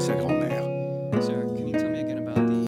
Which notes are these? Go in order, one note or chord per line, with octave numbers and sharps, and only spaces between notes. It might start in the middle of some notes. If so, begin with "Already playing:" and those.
Already playing: C#3 F3 B3
C#4
D#4
C#4
A#2 G#3 B3
D#4
A#2 F#3 A#3